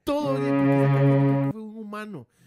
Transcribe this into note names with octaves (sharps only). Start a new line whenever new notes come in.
C#3